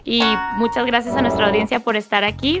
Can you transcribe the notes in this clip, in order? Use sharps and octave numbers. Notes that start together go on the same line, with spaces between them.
C#4 F#4 A#5
F#2 A2 G3 E5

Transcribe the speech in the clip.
Y muchas gracias a nuestra audiencia por estar aquí.